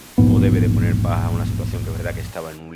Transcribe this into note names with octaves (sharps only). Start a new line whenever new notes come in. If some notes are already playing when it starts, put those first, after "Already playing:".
E1 A#1 G#2 B3